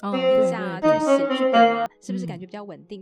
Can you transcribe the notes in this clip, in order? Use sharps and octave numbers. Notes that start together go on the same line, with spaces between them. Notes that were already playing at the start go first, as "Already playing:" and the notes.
C4
D#4
C#4
C4
A#3